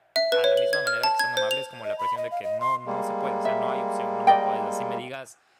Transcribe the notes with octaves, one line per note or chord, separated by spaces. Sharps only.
E5
B4
C#5
F#7
G#6
F6
A5
G#6
C5
F7
D#5
B5
D#5
F5
D#5
C6
G3 G#3 A#3
E5
D5 D#5 G5